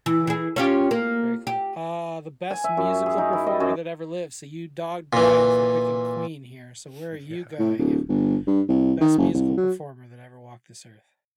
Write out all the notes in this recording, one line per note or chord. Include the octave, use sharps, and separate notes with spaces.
E3
E3 G#4
C#4 F4 G4
A#3
G4
G#5
E5
F#2
G#4
D#4
E4
D#5
F#2
A#2 E3
A2
D1
G1
G2
C2
D#3
F#1
C2
F#3